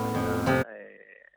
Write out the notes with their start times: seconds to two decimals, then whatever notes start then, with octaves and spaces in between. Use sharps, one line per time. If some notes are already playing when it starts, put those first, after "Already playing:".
Already playing: A2 B3 C#4
0.15 F2
0.46 C3 F3